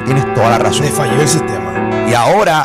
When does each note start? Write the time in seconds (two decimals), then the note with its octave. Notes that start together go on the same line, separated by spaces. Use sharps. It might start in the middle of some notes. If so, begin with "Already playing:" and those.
Already playing: A2 F#3 B3
0.10 G4
0.26 G4
0.43 A2 F#3 B3 F#4
0.60 G4
0.76 A4
0.93 G4
1.09 A2 F#3 B3
1.75 A2 F#3 B3
1.91 E4